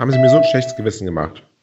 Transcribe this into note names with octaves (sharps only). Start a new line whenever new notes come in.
E5